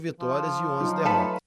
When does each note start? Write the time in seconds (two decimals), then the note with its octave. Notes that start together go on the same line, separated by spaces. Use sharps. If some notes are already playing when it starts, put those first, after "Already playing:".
0.20 F3
0.80 F#3 D#4 F4
1.05 A3 D#4 A4 B4 A5 B5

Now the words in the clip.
vitórias e 11 derrotas.